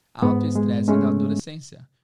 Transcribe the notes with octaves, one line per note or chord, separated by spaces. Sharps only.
G#2 B3
G#3
G#3 A3 C#4